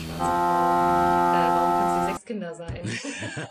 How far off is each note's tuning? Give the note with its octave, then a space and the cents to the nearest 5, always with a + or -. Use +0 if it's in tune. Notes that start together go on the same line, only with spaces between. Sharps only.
F3 +0 C4 +0